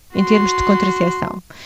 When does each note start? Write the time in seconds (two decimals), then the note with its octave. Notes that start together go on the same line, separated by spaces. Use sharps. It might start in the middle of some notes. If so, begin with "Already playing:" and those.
0.16 F#4 C6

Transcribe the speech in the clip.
em termos de contracepção.